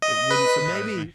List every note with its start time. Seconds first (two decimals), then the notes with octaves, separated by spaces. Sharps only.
0.02 D#5
0.31 B4